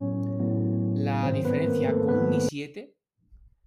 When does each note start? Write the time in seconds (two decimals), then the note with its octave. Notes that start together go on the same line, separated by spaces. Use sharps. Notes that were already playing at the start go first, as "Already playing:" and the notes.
Already playing: A2 F#3 B3 C#4 C#5
0.39 A2 F#3 B3
1.23 G#2 D#3 G3 C4 C5
1.45 B3 B4
1.66 A#3 A#4
1.87 A3 A4
2.08 G#2 D#3 G3 B3 B4